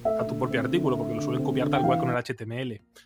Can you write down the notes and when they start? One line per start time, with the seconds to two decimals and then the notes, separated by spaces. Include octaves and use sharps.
0.05 A3 E5
0.27 D3
0.50 C4
0.72 D3
0.95 A3
1.17 D3
1.39 C4
1.62 D3
1.76 G5
1.83 E3 F5